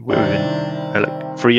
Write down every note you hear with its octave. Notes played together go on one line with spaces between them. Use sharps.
C3 D#3 G3 C4 D4 E4